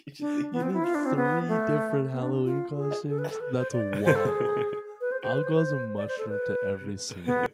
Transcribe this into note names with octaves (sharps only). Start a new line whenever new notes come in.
D4
B3
C4
E4
F4
D4
C4
B3
A3
B3
D4
F4
G#4
A4
B4
A4
B4
C5
D5
C5
A4
G#4
B4
C5
C5
B4
C5
C5
D5
C5
A4
B4
B3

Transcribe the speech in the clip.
you should leave. you need three different Halloween costumes. That's wild. I'll go as a mushroom to every single